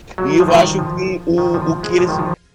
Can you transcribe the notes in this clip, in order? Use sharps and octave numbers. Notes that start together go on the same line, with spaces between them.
F#3
F3
D#3
F3
D#3
F3
G#3
F3
D#3
F3